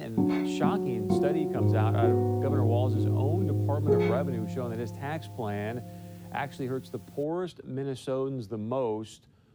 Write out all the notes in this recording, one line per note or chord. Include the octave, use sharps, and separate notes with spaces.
F#3 D4
F#3
F#3 F4
G#2
B3 F#4
G#2
G#2
G#2
F3 G#4